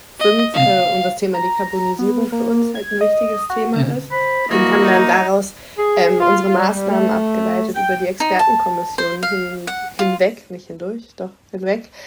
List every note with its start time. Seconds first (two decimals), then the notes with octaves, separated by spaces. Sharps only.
0.20 D#5
0.54 F5
1.34 A#5
1.99 B3
2.32 A#3
2.75 G#6
3.01 D#5
3.50 F#4
4.11 C5 B5
4.49 E3 A#3 F#4 D#5
4.83 D#4
5.78 G#4
6.20 F4
6.57 G3
6.90 A3
7.75 G5
8.20 D#4
8.39 A5
8.98 C5
9.23 F5
9.67 F#5
9.99 F4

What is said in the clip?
sind mhm. Äh, und das Thema Dekarbonisierung für uns halt ein wichtiges Thema mhm. ist. Und haben dann daraus ähm, unsere Maßnahmen abgeleitet über die Expertenkommission hin, hinweg, nicht hindurch, doch hinweg.